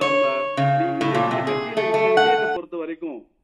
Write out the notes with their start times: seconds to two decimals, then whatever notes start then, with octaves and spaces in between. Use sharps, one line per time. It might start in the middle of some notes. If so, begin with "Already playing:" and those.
0.01 C#5
0.57 C#3
1.01 A2
1.14 A#2
1.31 C3
1.47 G#4
1.77 A3
1.94 A3
2.17 F#5